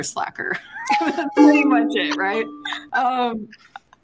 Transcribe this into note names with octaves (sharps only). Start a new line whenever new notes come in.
G#5
D4 D#4 G#4 B4 D6
D#6
D6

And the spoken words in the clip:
a slacker. That's pretty much it, right? Um,